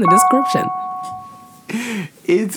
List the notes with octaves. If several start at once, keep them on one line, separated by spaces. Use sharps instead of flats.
F#5 C#6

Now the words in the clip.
the description. it's